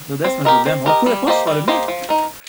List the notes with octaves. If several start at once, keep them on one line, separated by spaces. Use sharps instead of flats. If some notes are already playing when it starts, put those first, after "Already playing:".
C4
G4 A#4 D#5
C4
G4 A#4 D#5
G3
A#3 G4 C5 D#5
G3
A#3 G4 C5 D#5
F3
D#4 A#4